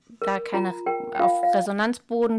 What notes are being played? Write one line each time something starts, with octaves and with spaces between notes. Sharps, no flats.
A#4
F4 A#5
A#4 G5
G5
F4 F5
F5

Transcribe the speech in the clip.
da keine auf Resonanzboden